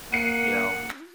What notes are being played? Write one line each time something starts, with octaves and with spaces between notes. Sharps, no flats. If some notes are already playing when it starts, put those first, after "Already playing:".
A#3 F#5 C7 C#7 D#7